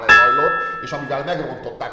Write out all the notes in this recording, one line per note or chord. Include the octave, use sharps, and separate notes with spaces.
E6 G#6 A6 E7